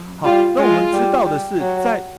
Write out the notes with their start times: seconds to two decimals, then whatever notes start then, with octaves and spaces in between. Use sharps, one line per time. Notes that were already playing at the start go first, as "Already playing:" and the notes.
0.25 G3 F4
0.58 G#3 F4
0.93 G3
1.26 G3
1.61 F#3